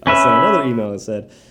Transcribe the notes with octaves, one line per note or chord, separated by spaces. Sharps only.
C#4 B4 E5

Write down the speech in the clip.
I sent another email and said,